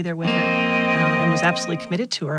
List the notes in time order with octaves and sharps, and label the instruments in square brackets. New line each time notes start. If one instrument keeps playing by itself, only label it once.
[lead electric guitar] F2 A#3 [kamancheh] C4 D#5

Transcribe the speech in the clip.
there with her uh, and was absolutely committed to her.